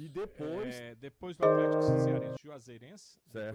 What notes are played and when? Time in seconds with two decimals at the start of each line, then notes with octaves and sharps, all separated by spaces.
1.43 D#3 G#4 C5 D5 D#5
1.88 C3